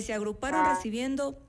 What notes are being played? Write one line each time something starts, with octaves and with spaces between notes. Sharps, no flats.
F#3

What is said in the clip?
se agruparon recibiendo